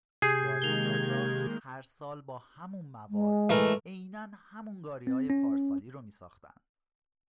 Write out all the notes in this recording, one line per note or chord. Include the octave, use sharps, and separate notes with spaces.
C3 G4 G#4 G6 G#6 C7
D#3 G#3 A#3 F7 G7
G#3
E3 A3 A#4
C4
C#4